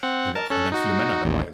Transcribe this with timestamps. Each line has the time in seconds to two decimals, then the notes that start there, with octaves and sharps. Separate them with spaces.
0.03 C4 F#5
0.35 A#4 A5
0.50 C#4 A4 F#6
0.72 D#4 F#4
1.24 A1 D#2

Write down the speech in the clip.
sind ja auch ganz viele Männer dabei.